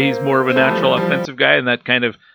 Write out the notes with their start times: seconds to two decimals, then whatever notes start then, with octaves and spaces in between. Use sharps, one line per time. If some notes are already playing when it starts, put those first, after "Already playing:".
Already playing: A#3 C4
0.50 C4
0.56 A3 B3
0.70 F3 G3
0.97 F3 G3